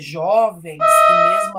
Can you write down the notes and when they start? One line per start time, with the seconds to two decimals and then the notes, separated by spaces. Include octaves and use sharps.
0.81 D#5 E5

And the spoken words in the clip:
jovens e mesmo